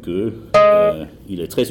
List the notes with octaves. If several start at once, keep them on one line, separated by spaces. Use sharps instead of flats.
G#3